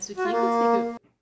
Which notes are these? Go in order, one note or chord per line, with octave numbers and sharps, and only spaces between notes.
F#4
F4
A#3